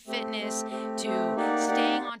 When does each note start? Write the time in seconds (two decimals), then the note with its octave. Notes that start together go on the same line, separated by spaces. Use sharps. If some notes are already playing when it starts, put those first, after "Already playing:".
0.07 A3 C4 G4
0.39 A3 C4 G4
0.71 A3 C4 G4
1.03 A3 C4 G4
1.35 A#3 D#4 G4 D5 F#5
1.67 A#3 D#4 G4 D5 F#5